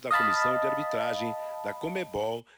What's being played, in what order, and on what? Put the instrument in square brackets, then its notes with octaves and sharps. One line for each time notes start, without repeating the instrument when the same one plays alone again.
[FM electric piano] D#5 F5 A5 B5